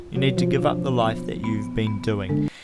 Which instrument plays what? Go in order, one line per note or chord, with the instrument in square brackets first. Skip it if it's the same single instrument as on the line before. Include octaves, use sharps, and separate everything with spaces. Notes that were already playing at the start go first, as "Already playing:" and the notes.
Already playing: [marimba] F4
[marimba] B2 [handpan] F#3
[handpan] F3
[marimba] D4
B3
B3
B3
[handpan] D3 [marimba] G#3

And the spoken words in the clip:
You need to give up the life that you've been doing